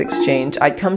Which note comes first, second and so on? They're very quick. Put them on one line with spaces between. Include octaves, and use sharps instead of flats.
C#4 A#4 D4 F4 E4